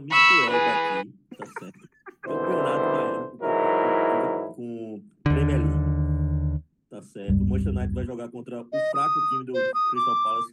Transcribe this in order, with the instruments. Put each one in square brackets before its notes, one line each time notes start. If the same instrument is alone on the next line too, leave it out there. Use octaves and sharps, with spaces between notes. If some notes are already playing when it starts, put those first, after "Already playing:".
[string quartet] B5 C#6 E6
E3 G#4 B4
[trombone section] C2 B2 D3 E3 C5
G#2 E3 F#3 E4 A#4
[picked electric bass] D#2 D3
[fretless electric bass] F1 C#2 G2 G3
[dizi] D#5
D#6
C5
D#6
D6